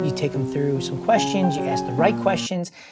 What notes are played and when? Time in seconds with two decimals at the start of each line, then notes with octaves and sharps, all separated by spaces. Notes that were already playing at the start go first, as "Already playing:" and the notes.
Already playing: B2 F#3
0.34 C3
0.75 F3
1.16 C#3 G#5
1.43 G5
1.58 F#3
1.71 G#5
1.98 A#2 G#5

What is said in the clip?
You take them through some questions, you ask the right questions,